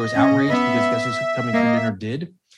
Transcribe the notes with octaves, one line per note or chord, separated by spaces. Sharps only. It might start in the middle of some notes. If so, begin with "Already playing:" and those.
Already playing: D#5
C#4
B3 E5
A#3 D#5
D#5
E5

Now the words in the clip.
was outrage because guess who's coming to dinner did.